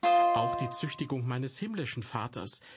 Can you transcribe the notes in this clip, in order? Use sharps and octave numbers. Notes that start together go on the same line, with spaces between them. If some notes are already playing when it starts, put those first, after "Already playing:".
F4 C5 D#5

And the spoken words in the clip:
Auch die Züchtigung meines himmlischen Vaters